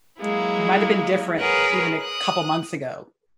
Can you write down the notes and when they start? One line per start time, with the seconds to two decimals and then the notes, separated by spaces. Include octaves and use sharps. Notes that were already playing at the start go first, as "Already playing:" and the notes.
0.21 F#3 G#3 A#3 E4
1.39 G#4 A#4 B4 C#5 F#5
2.01 D#6 F#6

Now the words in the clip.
Might have been different even a couple months ago